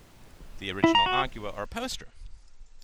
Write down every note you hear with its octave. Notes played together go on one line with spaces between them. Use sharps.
E4
A#5
F#4